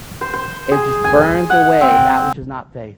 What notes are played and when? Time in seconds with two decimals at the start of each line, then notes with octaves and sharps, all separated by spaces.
0.21 C5
0.34 C5
0.72 G#4
1.04 G#5
1.50 F#5
1.81 C4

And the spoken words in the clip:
it just burns away that which is not faith.